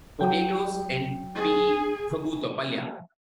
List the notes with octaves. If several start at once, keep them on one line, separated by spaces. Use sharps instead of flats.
F#3 G5
G#4